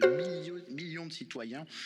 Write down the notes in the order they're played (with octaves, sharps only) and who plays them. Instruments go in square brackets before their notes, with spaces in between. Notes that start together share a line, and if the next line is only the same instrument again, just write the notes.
[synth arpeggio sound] F#4 C5 F6